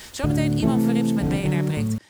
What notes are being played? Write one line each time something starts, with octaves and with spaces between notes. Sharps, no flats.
D2 A2 D3
C3 E3 A3
F1 A#1 F2 D3
D3 E3 F#3
A2